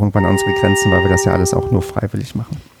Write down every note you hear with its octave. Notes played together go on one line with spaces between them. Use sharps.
G4 A#5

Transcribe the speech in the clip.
irgendwann an unsere Grenzen, weil wir das ja alles auch nur freiwillig machen.